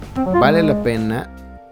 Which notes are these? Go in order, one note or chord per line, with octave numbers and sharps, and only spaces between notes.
C4
F#3
F4
G#3